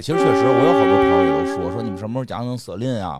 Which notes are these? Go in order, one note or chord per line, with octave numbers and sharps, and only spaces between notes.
C#4 G4